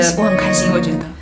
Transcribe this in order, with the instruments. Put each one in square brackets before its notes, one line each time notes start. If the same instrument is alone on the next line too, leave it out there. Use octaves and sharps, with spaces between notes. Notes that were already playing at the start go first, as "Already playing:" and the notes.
[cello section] D3 F3 A#3 D#4 C#5 D#5